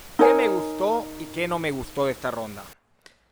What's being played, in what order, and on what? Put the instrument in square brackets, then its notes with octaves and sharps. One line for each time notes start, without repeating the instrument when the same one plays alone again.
[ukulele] D#4 A#4 C#5 G#5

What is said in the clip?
¿qué me gustó y qué no me gustó de esta ronda?